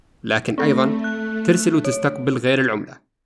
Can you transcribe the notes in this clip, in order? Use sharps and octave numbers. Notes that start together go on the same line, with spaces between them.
A3 C4 A4
F#6
C#5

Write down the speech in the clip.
لكن أيضا ترسل وتستقبل غير العملة.